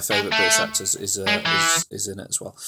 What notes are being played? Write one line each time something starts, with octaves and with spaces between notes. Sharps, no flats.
G#3
A3
G#3
E3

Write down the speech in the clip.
favorite British actors, is uh, is is in it as well.